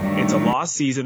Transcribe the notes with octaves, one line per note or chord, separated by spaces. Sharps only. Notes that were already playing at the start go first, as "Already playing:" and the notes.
Already playing: G2 D#3 F#3 A3